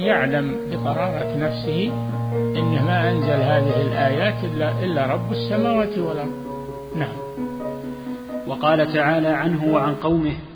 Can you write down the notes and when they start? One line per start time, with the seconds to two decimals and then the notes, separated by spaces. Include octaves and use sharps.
0.02 A#3 C#5
0.25 A#3
0.48 A#3
0.71 A#2
0.94 A#2 C#5
1.17 A#3 E5
1.40 A#2 D#5
1.63 A#3
1.86 A#2
2.09 A#2
2.32 A#3
2.55 A#2
2.78 A#2
3.00 A#3
3.22 A#2 E5
3.35 D#5
3.47 A#2 C#5
3.69 A#3 D#5
3.93 A#2 E5
4.15 A#2 D#5
4.39 A#3
4.61 A#2
4.84 A#2
5.07 A#2
5.30 A#3
5.53 G#3 C#5
5.76 G#3
5.99 C#3
6.22 B3
6.45 C#3
6.68 C#3
6.91 C#3
7.14 C#3
7.37 B3
7.60 C#3 D#5
7.83 B3
8.06 B3
8.29 B3 D#5
8.52 B3
8.75 D#3
8.98 D#3
9.20 D#3
9.44 D#3
9.66 G#3 E5